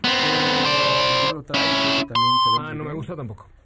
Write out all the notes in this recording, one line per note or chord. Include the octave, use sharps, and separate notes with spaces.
B3 C4
C5 D5
C#4 E4
C6